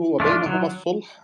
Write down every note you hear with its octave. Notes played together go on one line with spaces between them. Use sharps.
A3 D4 F4
F#3